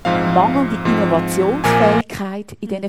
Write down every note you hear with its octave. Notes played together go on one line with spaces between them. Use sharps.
A#1 G#2 F3 C4 F5
G#2 F3 C4
A#1 A#2 F3 A#3 G#5